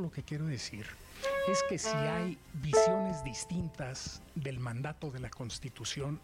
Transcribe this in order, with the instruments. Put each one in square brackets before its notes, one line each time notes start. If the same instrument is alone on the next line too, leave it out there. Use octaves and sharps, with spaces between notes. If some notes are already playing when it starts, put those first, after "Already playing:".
[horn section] C#5
A3
[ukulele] A4 E5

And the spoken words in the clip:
lo que quiero decir es que si hay visiones distintas del mandato de la Constitución